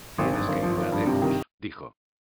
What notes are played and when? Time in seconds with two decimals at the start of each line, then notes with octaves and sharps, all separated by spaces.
0.18 G#1
0.33 G2
0.48 G#1
0.63 F3
0.78 G#1
0.92 G2
1.07 C3
1.22 D#3